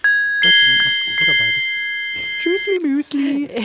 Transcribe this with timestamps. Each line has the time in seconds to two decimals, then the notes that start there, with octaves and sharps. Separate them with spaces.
0.04 G#6
0.42 C7 G7
0.80 G#6
1.18 C7 G7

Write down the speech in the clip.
Bleibt gesund, macht's gut. Oder beides. Tschüssli, Müsli.